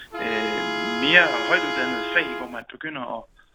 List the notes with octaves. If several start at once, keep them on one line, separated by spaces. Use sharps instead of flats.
E4 F4 G#4